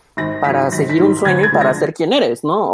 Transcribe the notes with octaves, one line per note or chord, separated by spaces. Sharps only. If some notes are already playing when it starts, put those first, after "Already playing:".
G#1 A#6
G#2 D#3 F#3 B6
G#1 A#6
B6
G#2 D#3 F#3
D2 G#6
G#6
D3 F3 G#3
A#6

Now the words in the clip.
para seguir un sueño y para ser quien eres, ¿no?